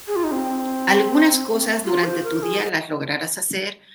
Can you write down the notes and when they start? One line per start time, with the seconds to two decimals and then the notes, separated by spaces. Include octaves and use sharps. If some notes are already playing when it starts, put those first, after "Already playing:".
0.08 G#4
0.16 F4
0.24 D#4
0.32 C4
1.86 F4
2.04 C5
2.23 A#4
2.43 G#4